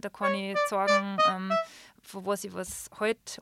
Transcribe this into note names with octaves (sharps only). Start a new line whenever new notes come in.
C#5
D5
D5
D#5
E5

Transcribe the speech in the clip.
da kann ich sagen, ähm, von was ich was halte.